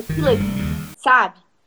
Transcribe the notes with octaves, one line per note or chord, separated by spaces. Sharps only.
G1 D#3
G2 F3
F1 G3
D#2 C#3